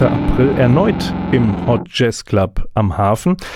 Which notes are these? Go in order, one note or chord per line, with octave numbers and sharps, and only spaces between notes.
F1 C2 D4